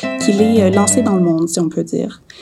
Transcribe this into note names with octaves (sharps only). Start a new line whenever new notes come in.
C4 E5
F3 E5
G2 F5
G2
G2 E5
G2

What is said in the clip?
qu'il est euh, lancé dans le monde, si on peut dire.